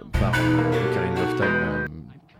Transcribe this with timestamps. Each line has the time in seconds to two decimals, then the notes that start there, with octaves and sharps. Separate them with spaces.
0.14 B2 F3 G#3
0.33 D#4 B5 F#6
0.54 F1 A#3
0.72 F#3 G4 A4
1.16 D#4 F#4
1.42 G#3 B4 G6